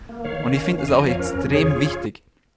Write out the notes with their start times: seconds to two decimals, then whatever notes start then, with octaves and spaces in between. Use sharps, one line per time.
0.09 A#3
0.24 D#3 C#5 F5
0.40 D#3
0.56 C#4
0.72 C#4
0.79 F5
0.88 F2 D#5 G#5
0.94 A#5
0.98 D#5 G#5
1.04 F3 C#5 F5
1.19 C#4 A#4
1.35 F2
1.50 C#3 G#4 C#5
1.67 F4
1.83 F4